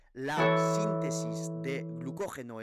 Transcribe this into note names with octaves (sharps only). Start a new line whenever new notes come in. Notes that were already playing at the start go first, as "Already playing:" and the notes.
E3 A4 C#5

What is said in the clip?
la síntesis de glucógeno